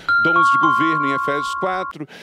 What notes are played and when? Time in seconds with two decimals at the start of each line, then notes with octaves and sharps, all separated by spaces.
0.09 F6
0.36 C#6
0.63 C6